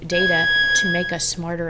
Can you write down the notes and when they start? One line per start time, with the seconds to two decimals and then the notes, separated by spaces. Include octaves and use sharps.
0.14 G#6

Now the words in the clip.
data, to make us smarter